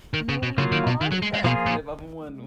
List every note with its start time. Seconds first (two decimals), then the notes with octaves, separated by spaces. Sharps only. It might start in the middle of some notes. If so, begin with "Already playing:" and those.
0.14 D#3
0.29 C#3
0.43 B2
0.58 C#3 F#3 A#3 F4
0.72 D#3
0.87 B2
1.01 D#3
1.12 F#3
1.22 G#3
1.34 G#3
1.44 B2 F3 A#3 F4 G#4
1.66 A#2